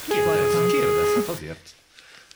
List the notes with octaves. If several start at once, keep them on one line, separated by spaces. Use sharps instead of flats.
G#4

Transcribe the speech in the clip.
Kérdezz, kérdezz, hát azért.